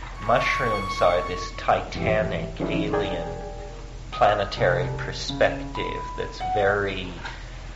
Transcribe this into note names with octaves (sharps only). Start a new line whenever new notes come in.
C#6
F2 G#2 E3 G4 E5
D#3 F3 C#4 D4 E4
G#4 A#4 D5 G5 G#5
D#6
C2
C#3
B5
F#5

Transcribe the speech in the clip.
Mushrooms are this titanic, alien, planetary perspective that's very